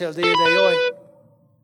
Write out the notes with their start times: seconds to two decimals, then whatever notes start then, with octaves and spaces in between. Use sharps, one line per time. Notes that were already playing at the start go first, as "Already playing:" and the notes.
0.24 A4
0.35 B5
0.45 B4